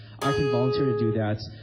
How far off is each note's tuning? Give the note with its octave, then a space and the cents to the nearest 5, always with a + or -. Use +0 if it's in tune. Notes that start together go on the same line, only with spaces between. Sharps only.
G#4 +5